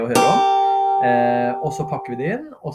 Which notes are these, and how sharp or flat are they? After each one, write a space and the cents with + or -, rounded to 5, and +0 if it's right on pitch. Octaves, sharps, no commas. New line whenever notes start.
G4 +0 A#4 -35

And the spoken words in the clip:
og høre om. Eh, og så pakker vi det inn, og